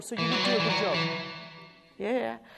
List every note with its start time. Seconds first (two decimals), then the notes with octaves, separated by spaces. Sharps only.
0.18 E3
0.31 F#3
0.44 G3
0.60 E3
0.70 F#3
0.94 E3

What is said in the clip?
so you would do a good job. Yeah.